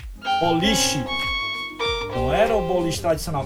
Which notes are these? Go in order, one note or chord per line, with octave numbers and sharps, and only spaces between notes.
G5 F6
C4 C#4
C#6
A#4 D6
G4 C5